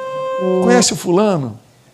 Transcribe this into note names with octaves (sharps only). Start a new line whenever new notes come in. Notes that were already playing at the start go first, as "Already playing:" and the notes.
Already playing: C5
F#3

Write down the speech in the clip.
Conhece o fulano?